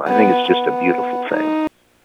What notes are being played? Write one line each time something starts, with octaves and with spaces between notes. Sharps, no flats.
B3
B3
D#4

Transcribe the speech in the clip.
I think it's just a beautiful thing.